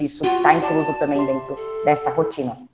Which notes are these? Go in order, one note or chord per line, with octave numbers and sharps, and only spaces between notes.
F4 F#4 C#6
D5 A5
G4 E5 C6
A4